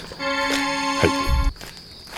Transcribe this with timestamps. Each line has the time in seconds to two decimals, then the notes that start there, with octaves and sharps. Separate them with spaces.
0.19 C#4 A5 C6 C#7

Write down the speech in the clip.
はい。